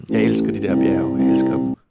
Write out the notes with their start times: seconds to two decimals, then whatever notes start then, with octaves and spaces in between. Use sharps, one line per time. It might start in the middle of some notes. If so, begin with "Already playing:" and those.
0.10 A1
0.68 C2
1.18 C2